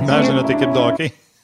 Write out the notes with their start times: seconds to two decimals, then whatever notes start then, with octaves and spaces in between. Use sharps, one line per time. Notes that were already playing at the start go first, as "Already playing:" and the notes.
Already playing: F#1 F#2 E3
0.10 A3 C#4
0.44 E4
0.53 D4
0.61 C#4 E4
0.78 C#4 E4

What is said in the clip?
L'image de notre équipe de hockey.